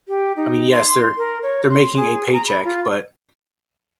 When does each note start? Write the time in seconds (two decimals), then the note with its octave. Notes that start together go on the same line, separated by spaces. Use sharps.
0.08 G4
0.36 D#4
0.71 C6
1.18 A#4
1.43 C#5
1.70 C6
1.97 G#4
2.33 A#5
2.47 B5
2.65 F4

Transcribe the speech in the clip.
i mean yes they're they're making a paycheck but